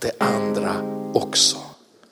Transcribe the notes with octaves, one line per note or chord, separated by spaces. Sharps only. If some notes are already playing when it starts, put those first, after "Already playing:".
D3 G#3 A3 C4 D#4 G4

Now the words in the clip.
det andra också.